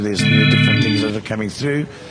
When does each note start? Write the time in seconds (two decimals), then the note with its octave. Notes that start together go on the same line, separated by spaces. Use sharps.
0.19 A2 D3 G#3 B3
0.77 D4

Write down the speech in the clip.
There's new, different things that are coming through.